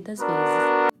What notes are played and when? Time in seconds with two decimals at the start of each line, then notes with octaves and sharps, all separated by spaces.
0.19 B3 D4 F#4 A#4